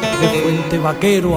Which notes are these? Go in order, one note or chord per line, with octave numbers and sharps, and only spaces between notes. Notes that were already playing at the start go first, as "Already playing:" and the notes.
A3
F4
A3
D#3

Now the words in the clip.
de Fuente Vaquero